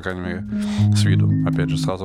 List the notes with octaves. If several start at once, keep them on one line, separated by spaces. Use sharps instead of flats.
G#3
G#3
G#2
D#3
C4
D3